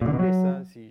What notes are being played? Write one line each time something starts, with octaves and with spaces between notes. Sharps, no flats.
A#2
D3
B2
F#3